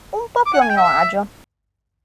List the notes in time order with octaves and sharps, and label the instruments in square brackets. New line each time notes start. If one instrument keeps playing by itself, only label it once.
[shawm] D6
F#5
G#5
G5
E5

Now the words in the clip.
un po' più a mio agio.